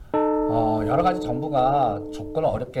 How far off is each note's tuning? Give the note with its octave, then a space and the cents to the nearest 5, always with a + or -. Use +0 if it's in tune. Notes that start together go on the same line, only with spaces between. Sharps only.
D#4 -25 A4 +0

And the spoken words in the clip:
어, 여러 가지 정부가 조건을 어렵게